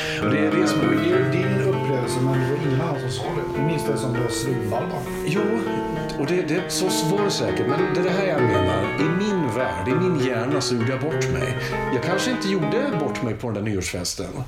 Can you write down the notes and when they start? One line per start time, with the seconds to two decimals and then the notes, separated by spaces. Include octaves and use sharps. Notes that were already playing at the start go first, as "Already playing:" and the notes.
Already playing: D#3
0.22 G#2
0.51 G#2
0.67 D#5
0.82 G#2 F#5
0.97 E5
1.12 C3 E5
1.42 C3
1.73 A3
2.03 F3
2.33 C3 D5
2.64 C3
2.94 C3
3.24 F3
3.54 A3 B4
3.85 A2
4.15 A2 A#4
4.46 F#3
4.75 C4
5.06 F#3
5.36 A2 A#4
5.66 A3
5.96 D#3
6.26 D#3
6.58 D#3
6.87 A3
7.17 D#3 G#4
7.48 F#3
7.69 G#4
7.77 F#3 G4
8.08 D#3
8.38 B2 A4
8.54 D#5
8.68 B2 D5
8.84 C#5
8.99 G3 B4
9.30 D4
9.59 D4 C5
9.90 B2
10.20 B2
10.51 B2
10.80 C3 C#5
11.11 C3
11.41 C3 D#5
11.57 A#4
11.72 G#3 A4
11.87 A#4
12.02 D#3 B4
12.11 C5
12.20 B4
12.32 G#3
12.62 G#3
12.92 G#3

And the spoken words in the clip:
och det är det som Men är... det är ju din upplevelse, men det var ingen annan som sa det. Jag minns det som det var svinball bara. Jo, och det, det, så var det säkert. Men det är det här jag menar. I min värld, i min hjärna så gjorde jag bort mig. Jag kanske inte gjorde bort mig på den där nyårsfesten.